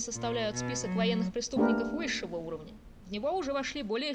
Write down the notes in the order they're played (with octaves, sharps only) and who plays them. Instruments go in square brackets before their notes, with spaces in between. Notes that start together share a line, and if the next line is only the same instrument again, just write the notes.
[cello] A#2
B2
F#3
[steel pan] A3 A#3 D4 G4 A#4 B4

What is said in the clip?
составляют список военных преступников высшего уровня. В него уже вошли более